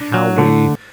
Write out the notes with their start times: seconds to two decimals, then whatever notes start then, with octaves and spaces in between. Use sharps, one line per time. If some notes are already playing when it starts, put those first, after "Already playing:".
Already playing: D4
0.14 F#3
0.38 D3 A3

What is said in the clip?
how we